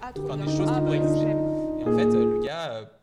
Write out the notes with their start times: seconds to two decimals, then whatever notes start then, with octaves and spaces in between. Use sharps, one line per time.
0.16 D3 G4
0.47 D#4
0.59 F4
0.95 D4
1.01 D#4
1.85 A#2 G#4